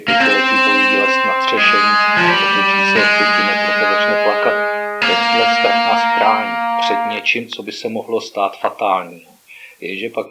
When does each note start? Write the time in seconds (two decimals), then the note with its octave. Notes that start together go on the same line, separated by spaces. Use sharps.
0.08 A#3
0.20 C4
1.57 G#3
2.17 F3
2.26 G3
2.95 G#3
5.02 A#3